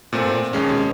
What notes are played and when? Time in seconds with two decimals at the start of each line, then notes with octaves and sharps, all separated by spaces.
0.13 A#2 A3 C4
0.53 D#2 G#3 C#4